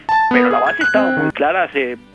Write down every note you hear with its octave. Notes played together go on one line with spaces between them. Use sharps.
A5
B3
G#4
G#6
F#6
C4
D#3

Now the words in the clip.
pero la base estaba muy clara hace